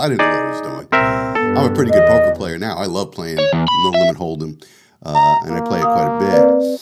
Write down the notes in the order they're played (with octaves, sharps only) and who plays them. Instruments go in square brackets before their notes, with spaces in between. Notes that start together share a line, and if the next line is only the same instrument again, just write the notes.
[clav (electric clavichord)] D#4 G#4 D5
[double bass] C2 A#2 [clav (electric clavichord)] C4 A#4 E5
[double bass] G2 B3 [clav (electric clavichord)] A4
[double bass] E2 E3 [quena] D#5
[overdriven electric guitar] C#5
E2
B5
E5
[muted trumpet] A#5
A#3
[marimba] F5 D#6
C4 B4 D5